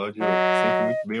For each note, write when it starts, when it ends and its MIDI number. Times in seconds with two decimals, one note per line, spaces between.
0.21 0.88 54
0.21 1.01 75